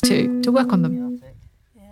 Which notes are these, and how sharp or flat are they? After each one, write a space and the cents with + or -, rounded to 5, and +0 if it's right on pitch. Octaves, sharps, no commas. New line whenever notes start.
B3 +0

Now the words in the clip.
to, to work on them.